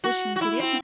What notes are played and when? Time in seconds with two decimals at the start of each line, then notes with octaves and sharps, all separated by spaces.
0.04 F#4
0.36 F#4
0.41 E4
0.60 C4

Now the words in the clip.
Очень интересно.